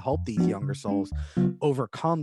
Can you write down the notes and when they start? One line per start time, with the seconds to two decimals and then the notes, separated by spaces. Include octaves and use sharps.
0.13 F2
0.37 F3 B3 D4 F#4
0.62 C#3
0.88 G#3 D4
1.12 D2
1.37 C#3 F#3 B3 F4